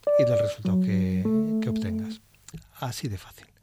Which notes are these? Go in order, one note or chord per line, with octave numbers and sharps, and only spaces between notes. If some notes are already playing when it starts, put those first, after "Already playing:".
D5
F#3
A3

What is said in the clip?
y del resultado que, que obtengas. Así de fácil.